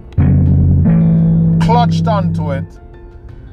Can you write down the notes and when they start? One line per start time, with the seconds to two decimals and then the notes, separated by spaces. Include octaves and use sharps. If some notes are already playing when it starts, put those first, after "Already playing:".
0.18 F2 C#3 F#3 B3
0.85 G2 E3 A3